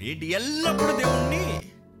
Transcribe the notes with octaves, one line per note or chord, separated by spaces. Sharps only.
C2 D5
G#3 D4 D#4 A4 C#5
D#2 F3 D4 E4 C#5 G5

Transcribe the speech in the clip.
ఏంటి? ఎల్లప్పుడూ దేవుణ్ణి